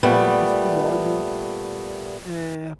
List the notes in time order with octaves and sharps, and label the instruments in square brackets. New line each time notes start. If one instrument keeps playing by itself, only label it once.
[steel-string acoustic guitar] A#2 G3 A3 B3